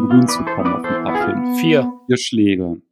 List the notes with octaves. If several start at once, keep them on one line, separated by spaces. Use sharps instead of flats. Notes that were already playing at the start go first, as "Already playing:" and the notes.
Already playing: B3
E3 F4
B4 D5
E3
A4 C5
B3
B4 D5
E3 A4 C5
B3
G#4
F4
B3